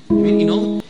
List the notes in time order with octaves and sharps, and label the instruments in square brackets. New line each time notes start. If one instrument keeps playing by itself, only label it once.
[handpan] G#3 [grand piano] E4
[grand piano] E4